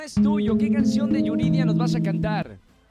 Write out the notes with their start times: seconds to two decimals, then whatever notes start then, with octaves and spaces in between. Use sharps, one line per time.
0.17 G#3
0.48 A3
0.79 C4
1.11 D#4
1.43 E3